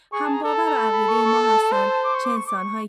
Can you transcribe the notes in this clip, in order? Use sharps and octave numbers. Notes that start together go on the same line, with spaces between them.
G#4 C#6
A5
A#5
A4 A#5
A5
A#5
B5
B5
C#6
C#6
A5
C5
D6
C#6
D6
C#6
D6
C#6